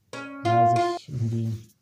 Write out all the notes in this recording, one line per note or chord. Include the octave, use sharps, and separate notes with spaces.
C#4
F4
F4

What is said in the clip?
naja, sich irgendwie,